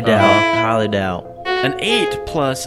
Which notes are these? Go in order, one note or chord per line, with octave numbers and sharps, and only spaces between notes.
E4
F#4
G#4